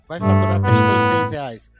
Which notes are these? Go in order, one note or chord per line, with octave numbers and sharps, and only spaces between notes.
G2 A3
A2 B3